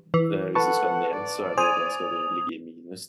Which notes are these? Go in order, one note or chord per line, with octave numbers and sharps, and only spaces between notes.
E3
A4 B4 F#5 A5 C#6
D5
C5 G#5 D#6 F7